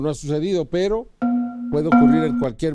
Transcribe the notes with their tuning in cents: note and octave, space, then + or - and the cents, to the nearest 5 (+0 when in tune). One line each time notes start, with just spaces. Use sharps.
B3 -30
B3 -30